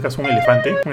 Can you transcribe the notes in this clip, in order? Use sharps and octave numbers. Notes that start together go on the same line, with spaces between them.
F5
D#5
C#5